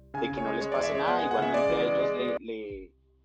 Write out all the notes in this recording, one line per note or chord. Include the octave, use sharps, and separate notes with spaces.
C#3 G#5
C#3
C#5
G#3
G#3 C#5
E2 D5
E5
G#3 C#5
B3 F#5
G#3 G#5
F#5
C#3 E5
G#3 D5
E3
G#3
G#3
B3